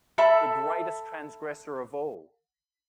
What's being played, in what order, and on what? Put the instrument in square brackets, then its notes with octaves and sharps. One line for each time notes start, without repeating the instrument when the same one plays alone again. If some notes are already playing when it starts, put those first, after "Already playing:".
[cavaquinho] A4 E5 B5